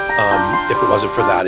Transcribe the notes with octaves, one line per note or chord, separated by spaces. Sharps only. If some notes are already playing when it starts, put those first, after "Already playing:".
Already playing: G3 G5
A#5
D4 F4 G5
C6
G3
D4 F4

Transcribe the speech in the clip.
um, if it wasn't for that.